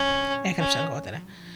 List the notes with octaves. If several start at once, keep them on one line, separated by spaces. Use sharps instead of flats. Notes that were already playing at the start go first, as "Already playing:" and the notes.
Already playing: C#4
C#4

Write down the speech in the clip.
έγραψε αργότερα.